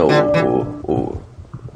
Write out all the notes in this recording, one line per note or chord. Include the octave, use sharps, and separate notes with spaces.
D3
E3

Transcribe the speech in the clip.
O, o, o,